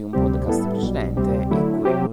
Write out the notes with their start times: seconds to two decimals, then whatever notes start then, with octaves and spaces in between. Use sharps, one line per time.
0.13 D2 C3 G3 C4 G4
0.48 A2 G3 B3 E4 A4
0.82 B1 B2 G3
1.16 D2 C3 G3 C4 G4
1.50 D3 F#3 A3 E4
1.85 C3 F#3 C4 G4